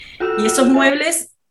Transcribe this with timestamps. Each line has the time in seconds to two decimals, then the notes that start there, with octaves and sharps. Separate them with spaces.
0.20 F4 F#4 A4 E6 E7
0.46 F4
0.74 C#4 E5 G#5